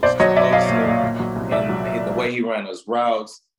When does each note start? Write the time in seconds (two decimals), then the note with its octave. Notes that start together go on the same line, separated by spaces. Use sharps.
0.03 B1 C5 D5
0.20 F#3 C#5 D#5
0.36 B1 D5 E5
0.52 B1 D#5 F5
0.69 A#2
0.86 A#2
1.03 A#2
1.20 F#3
1.36 C2
1.52 C2 D5 E5
1.69 F#3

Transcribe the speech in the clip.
explosive and the way he ran his routes.